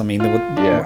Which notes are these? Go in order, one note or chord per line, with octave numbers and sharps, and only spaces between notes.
F4
D4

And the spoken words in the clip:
I mean, there were. Yeah.